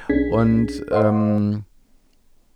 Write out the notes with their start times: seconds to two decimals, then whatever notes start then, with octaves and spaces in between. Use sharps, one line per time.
0.09 B1 C#4 D4 G#4 G#6 B6
0.92 C5 D#5 F5 F#5 C6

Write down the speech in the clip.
Und ähm,